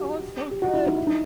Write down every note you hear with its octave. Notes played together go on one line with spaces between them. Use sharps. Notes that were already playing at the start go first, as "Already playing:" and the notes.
Already playing: F#4 G4
G4
F#4
E4
D#4
E4
D#4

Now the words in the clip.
Oh, it's so good.